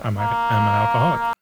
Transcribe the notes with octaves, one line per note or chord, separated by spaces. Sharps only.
A#3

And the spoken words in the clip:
I'm a, I'm an alcoholic,